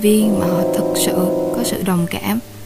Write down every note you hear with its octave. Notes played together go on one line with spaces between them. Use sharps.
E3 F#3 C4 D#4 F4 C5